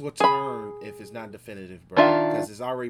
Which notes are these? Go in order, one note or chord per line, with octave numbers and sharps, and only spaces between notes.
G#4 B5
D#3 D4 F4 E5 F5